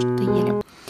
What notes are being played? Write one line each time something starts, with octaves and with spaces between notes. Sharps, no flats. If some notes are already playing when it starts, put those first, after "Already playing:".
Already playing: B2
G#3